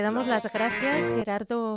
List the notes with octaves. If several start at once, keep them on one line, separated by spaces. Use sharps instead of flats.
A#3
G3
G#3
G3
A#2 F3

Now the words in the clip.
damos las gracias, Gerardo